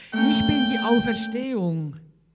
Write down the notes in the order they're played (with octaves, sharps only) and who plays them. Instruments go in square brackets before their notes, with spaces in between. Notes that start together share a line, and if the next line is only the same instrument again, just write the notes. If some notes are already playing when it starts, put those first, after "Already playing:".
[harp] A3 A#3 C#4 [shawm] G5